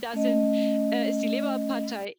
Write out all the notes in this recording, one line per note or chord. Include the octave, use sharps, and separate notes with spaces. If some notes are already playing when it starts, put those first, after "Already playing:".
A3 C#4 D#5